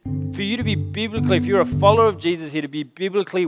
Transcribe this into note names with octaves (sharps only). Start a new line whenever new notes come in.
G2 D3 C4
G2 D3
G2 D3 B3
G2 D3